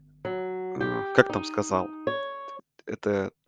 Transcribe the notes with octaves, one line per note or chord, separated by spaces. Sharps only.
F#3
G4
D#4
C#5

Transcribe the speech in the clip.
э, как там сказал, это